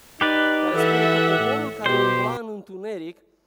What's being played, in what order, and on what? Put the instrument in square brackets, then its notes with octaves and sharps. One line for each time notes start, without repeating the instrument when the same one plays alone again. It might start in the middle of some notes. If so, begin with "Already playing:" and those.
[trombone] D#4 [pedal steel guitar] G4 B4 D5
[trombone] E3 [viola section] A4 E5 F#5
[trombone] A2
[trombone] B2 [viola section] G4 [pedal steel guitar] C5